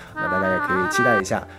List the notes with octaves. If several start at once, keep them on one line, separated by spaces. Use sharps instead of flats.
D#4
D4
D#4
D4
C4
D4
D#4
G4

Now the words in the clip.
那大家也可以期待一下。